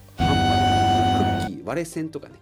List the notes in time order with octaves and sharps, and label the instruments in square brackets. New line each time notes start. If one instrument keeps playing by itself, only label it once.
[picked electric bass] G1 E2 [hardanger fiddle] F#5